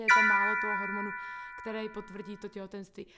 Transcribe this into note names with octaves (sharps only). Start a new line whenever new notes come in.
B5 F6 F#6 A6 B6 D7